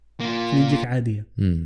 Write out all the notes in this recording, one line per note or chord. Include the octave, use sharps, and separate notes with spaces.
A#3 F4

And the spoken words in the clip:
تولي تجيك عادية.